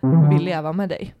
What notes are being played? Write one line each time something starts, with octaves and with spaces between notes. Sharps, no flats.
C3
E3
D3